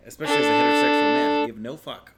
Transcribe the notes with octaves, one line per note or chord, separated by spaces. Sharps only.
D4 A4